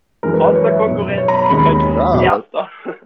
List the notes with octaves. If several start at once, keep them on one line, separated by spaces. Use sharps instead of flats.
F#2 E3 G#3 A#4
B4
B4
C#5
E5
B2 F#3 B3
C#5
A#5
B5
D#2 D#3 G#3 C#4 B5
B2 F#3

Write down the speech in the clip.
Außer Konkurrenz. Perfekt. Ja, Erster.